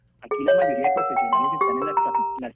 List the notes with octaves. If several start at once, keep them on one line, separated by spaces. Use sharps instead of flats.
G#4
C#5
F5
F#5
A#4
G5
C6
C6
G4
A#4
A#5
A#5